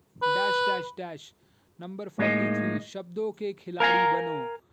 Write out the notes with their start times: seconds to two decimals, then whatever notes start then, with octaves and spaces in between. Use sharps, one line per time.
0.22 B4
2.18 A2 G#3 A#3 D#4 D#5
3.80 A#4 F5 G#5 A#5